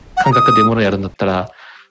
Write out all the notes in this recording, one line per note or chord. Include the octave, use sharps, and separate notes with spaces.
F#5
A#5
D#6